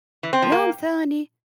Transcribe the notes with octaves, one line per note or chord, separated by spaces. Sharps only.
E3
C4
F3
A#3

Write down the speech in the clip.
يوم ثاني